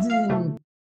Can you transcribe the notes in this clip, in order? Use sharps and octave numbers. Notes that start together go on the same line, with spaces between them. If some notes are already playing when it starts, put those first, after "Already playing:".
Already playing: F3 E5
F5
C3 E3 A3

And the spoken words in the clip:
tipo de